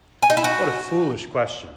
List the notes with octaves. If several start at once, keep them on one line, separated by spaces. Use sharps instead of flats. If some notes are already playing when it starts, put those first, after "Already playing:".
G#5
D#4
E4
F#4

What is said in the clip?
What a foolish question.